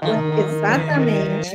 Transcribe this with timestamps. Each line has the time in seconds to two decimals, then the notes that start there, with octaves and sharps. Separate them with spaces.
0.02 D#3
0.32 D#3
0.90 D#3
1.20 D#3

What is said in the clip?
aham. Exatamente.